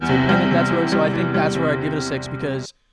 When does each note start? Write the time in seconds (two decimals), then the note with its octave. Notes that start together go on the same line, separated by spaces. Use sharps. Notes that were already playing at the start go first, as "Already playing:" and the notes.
Already playing: E2 G3
0.09 C3
0.29 G3
0.51 C3
0.71 E3
0.92 G3
1.13 E3
1.34 G3
1.55 C3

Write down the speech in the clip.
That's a good point. and that's where so I think that's where I'd give it a six because